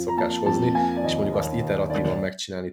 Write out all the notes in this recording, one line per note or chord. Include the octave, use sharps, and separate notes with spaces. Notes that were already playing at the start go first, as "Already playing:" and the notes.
Already playing: F2 F3
A#5
A#3 A5
F2 A5
A#3 G#5
D5
D#2 D#5
D#2
D#2
D#2 D5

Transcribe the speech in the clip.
szokás hozni, Mhm. és mondjuk azt iteratívan megcsinálni